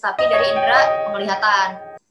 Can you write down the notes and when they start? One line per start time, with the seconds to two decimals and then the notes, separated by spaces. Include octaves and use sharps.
0.19 D#5
0.33 C#5
0.38 D#5
0.56 G5
0.75 D#5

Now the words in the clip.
tapi dari indera penglihatan.